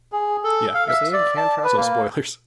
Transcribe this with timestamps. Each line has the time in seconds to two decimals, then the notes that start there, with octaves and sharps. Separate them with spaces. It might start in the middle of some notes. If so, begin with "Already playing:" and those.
0.12 G#4
0.44 A4
0.74 F5
0.88 E5
1.13 D5
1.37 A5
1.64 B4
1.77 A#3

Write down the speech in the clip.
yeah, it See, was. you can't trust So them. spoilers.